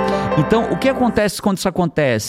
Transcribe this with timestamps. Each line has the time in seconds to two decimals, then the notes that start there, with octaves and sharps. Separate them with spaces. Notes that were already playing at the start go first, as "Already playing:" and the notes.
Already playing: C2 C3 G3 G4 A4 C5
0.12 D5
0.32 C5